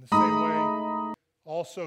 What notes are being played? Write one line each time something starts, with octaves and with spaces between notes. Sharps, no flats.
G#3 A3 D#4 A#5 B5 D#6